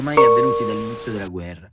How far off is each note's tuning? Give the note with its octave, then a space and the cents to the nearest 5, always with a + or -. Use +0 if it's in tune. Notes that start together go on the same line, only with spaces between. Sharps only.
A#4 +0 D5 +0 C#6 +0